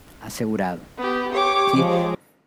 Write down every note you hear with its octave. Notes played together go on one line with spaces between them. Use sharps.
B3 G4
G4 C#5 D6
F3 G#3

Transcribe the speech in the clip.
asegurado. ¿sí?